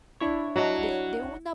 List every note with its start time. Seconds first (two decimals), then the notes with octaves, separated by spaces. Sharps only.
0.20 D4 E4 C#5
0.56 F#3 F#4 D#5 A5